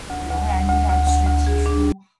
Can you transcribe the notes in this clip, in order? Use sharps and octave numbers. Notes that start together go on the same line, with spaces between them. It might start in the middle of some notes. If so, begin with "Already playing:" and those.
D2
D2
D2
D2
D2
D2
D2
G#4
D4